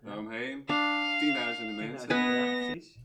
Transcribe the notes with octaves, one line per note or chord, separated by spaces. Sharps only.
D4 F5
B3 B4 D#5 G#5 A#6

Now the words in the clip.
Daaromheen tienduizenden 10.000, mensen Ja, precies.